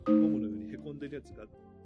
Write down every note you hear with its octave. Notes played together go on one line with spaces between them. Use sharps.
A3 D#4 C5 D#6